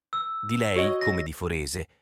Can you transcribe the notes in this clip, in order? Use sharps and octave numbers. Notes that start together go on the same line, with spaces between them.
E6
F#4 C#5 D#5
A#6